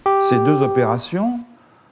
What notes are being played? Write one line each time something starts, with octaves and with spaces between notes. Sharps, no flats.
G4